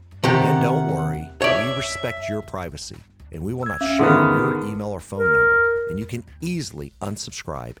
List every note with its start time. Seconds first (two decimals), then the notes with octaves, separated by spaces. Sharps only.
0.24 C3 D#3 G4 F#5
1.42 C#5 D5 E5
3.63 E6 G#6
3.81 C#4 E5 F5
3.99 D3 D#3 B3 G#4 D#6 F6
5.17 A#4